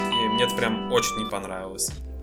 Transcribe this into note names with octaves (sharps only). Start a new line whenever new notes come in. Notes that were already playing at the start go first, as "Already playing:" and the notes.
Already playing: G3 B3 E4
B5
D6